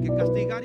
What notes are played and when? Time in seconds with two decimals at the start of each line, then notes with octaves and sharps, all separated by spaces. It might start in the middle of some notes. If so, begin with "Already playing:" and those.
Already playing: B1 B2 B3 E4
0.09 D5
0.21 B4